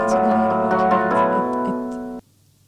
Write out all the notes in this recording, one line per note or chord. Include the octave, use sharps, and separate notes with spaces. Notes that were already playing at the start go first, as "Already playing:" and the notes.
Already playing: A2 F4
F#3
A2
F#3
F#3 F#4
F#3 F4
B2 E4